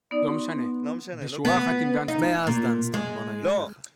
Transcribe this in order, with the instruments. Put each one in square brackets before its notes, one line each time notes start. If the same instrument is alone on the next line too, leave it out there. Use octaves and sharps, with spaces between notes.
[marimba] B3 D#4 [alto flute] D5
[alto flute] F#4 [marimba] C6
[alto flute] B3
[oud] B3
D#4
A#2
G#3